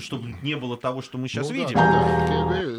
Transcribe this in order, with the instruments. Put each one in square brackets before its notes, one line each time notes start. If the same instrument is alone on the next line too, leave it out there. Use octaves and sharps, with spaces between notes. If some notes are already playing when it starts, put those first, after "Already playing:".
[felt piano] E1 G3 F5 G#5 A#5 G6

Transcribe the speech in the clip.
чтобы не было того, что мы сейчас ну, видим. Да, да, да. Так я говорю,